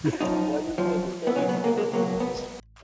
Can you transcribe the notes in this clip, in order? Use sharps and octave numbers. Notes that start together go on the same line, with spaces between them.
F#2 F3 D#4
F#2 F3
B3
C#2 B2 F#3 C#4
B3
A#3
G#3
C#2 B2 F#3 A#3
B3